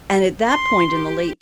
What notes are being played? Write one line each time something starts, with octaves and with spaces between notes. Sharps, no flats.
C6
G4